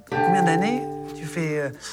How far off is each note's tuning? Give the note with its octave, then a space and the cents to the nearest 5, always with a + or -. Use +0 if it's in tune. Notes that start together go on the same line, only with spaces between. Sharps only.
D3 +0 G4 +20